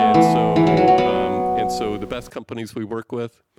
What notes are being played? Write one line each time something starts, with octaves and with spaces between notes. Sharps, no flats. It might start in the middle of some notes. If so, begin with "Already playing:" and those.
Already playing: A3 B3
E3
E3
F#3
F#3
F#3
F#3 B3